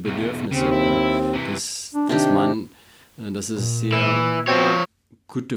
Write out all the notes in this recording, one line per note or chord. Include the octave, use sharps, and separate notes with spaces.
B1 E2
D#2 C#3 C4
E4
C3 E3
D4
C3 D#3 D4 G4
A#2
E3
B2 F3 C4 C#5